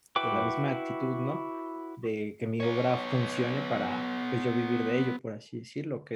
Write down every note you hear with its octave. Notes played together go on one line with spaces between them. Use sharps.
E4 F#4 B4 G5 D6
B3 C#5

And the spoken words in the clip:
con la misma actitud, ¿no? de que mi obra funcione para pues yo vivir de ello, por así decirlo, que